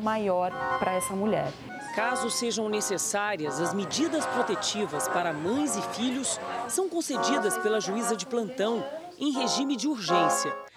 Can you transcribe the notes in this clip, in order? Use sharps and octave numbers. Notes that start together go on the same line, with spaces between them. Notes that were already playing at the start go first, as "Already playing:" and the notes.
C4 F#4 C6
A#5
C6
C4 F#4
F#5
G#5
A#5
C4 F#4 C6
C4 D#4 F#4
C4 D#4 F#4 A#5
F5
D#5
D#5
C4 D#4 F#4 F5
F5
D#5
F5
C4 D#4 F#4 D#5
C#5
C5
A#4
F#3 A#3 C#4
F#3 A#3 C#4
F#3 A#3 C#4 F#4
F#3 A#3 C#4
G#3 C4 F4
G#3 C4 F4 A#4
G#3 C4 F4 C#5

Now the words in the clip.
maior para essa mulher. Caso sejam necessárias, as medidas protetivas para mães e filhos são concedidas pela juíza de plantão em regime de urgência.